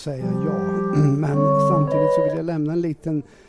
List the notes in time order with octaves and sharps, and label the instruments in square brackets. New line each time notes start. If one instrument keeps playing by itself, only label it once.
[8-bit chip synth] F3 G3 [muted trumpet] G4
[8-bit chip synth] D3 G3 C4 [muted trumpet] C#5
[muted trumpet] B4 [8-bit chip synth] C#5 D#5